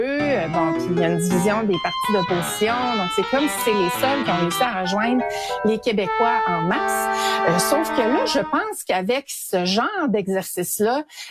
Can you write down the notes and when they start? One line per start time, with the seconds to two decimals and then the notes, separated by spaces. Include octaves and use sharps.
0.19 C#2
0.53 E4
0.75 B2
0.97 G#4
1.30 D#2
1.74 C6
2.05 B4
2.29 D2
2.48 G#4
2.68 F#2
2.83 A4
3.23 A#4
3.38 G3
3.58 B3
3.95 A2
4.26 E3
4.51 G4
4.84 G5 A5 F#6 A6
5.03 G4 G#4 C#5 G5
5.18 G#4 D#5 F5 A#5 G6 C#7
5.35 G5
5.49 B4 D5 F#5 B5 G6
6.05 A4
6.73 A3 G4
7.86 D#4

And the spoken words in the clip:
Euh, bon, puis il y a une division des partis d'opposition. Donc, c'est comme si c'est les seuls qui ont réussi à rejoindre les Québécois en masse. Euh, sauf que là, je pense qu'avec ce genre d'exercice-là,